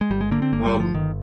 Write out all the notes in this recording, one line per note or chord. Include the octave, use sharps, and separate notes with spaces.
G#3
G1 G3
G#3
D3 A#3
C4
G1 A#3
G3
G1
F3
G1 D#3